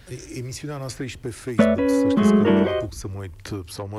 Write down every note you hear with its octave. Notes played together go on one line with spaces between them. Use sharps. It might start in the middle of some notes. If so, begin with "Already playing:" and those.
A3 B4 C#5 D5 E5
C#4 B4
F#3 G#3 A3 F#4 G#4
G3 A3 D4 E4 F#4 A#4
F#4 G4 C5 D#5